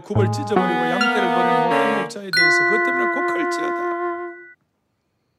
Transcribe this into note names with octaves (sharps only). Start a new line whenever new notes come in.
A2 G#3
F#3 B3 G#4
A#3 F6
D3 C#4
F4 F#6 B6